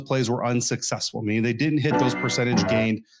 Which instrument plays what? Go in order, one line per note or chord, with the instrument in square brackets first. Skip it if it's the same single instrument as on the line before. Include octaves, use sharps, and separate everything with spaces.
[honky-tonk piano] B1 B3 D4 [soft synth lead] A5
[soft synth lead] C7
[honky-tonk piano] E2 G2 [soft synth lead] F3
[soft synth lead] E5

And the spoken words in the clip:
plays were unsuccessful, meaning they didn't hit those percentage gained